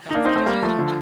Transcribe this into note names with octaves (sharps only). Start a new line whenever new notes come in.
D#4
A#3 D4
C4 D#4
A3 C4
G3 A#3
F3 A3
D3 F3